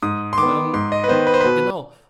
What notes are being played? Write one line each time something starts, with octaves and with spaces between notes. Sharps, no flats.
G#2 D#6
C6
D#3 B3 D6
G#2 C6
D#5
B4
D#3 B3 C5
B4
C5
B2 B4